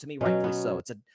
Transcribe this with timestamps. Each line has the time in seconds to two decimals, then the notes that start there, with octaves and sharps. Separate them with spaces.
0.21 B2 F#3 C#4
0.44 B3